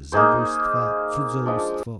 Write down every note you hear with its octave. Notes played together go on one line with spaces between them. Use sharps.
A#3 D#4 G#4 C5
F3 G#3 D4